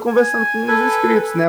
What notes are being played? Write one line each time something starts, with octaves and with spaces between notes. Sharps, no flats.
G#5
A4 B4